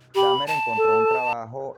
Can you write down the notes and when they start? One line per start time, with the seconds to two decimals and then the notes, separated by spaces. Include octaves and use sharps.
0.15 G4 B5
0.47 A5
0.78 A4